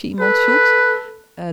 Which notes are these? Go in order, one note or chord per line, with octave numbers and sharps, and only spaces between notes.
A4 B4